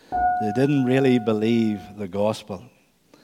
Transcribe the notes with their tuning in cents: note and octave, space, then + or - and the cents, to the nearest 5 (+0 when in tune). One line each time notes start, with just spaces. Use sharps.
F#5 -35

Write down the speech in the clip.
they didn't really believe the gospel.